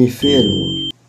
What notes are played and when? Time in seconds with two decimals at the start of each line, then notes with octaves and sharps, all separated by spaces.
0.22 F#1 G7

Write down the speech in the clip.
enfermo,